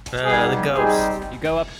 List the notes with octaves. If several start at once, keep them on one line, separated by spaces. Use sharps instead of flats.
G3 B3 D#4 G#4
G3 C4 D#4 G4 G#4